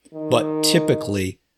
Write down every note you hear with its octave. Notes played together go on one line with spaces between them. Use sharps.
D#3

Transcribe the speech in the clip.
But typically,